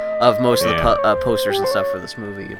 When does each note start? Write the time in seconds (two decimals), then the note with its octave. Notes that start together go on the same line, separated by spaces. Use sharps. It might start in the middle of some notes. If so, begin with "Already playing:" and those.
Already playing: D#5
0.53 C5
0.61 C#5
0.68 D5
0.87 D5
0.99 C#5
1.09 C5
1.50 G4
1.64 C5
1.71 C#5